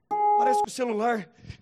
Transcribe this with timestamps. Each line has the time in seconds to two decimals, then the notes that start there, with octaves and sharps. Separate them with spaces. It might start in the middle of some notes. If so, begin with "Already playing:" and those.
0.11 G#4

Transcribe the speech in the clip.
Parece que o celular,